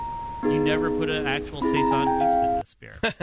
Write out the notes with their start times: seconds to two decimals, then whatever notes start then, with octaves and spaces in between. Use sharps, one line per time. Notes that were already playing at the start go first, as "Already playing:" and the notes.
Already playing: A#5
0.43 B3 D#4 G#4
1.61 C4 E4 G#4 B5
1.77 A#5
1.91 G#5
2.07 G5
2.21 F5